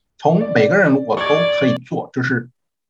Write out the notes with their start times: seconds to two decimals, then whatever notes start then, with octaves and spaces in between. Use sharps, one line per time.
0.41 D5
1.17 D5 C#6 G#6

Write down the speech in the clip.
从每个人如果都可以做，就是。